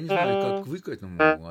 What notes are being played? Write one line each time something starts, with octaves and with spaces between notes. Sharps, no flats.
G3
F3
G3
D#3